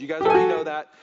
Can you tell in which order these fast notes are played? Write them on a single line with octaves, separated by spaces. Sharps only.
G4 A4 G#5 F#4